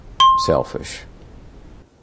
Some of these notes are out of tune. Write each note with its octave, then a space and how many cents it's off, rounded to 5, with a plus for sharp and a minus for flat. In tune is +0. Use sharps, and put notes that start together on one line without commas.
C6 +20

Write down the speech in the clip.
selfish.